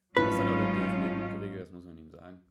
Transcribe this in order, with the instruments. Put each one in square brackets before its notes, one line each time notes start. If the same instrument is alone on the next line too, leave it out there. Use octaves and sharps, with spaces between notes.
[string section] G#1 F#3 [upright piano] A2 F3 [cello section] C#4 D#4 F4 [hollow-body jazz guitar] B4